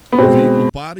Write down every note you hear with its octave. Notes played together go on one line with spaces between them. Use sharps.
B3
B2 G#3 C4